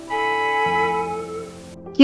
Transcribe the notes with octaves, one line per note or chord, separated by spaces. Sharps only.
A4 G#5 B5